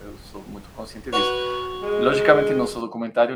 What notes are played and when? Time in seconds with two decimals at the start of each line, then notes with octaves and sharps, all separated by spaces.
1.13 F#4 B4 C#5
1.82 G#3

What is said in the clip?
eu sou muito consciente disso. Logicamente, nosso documentário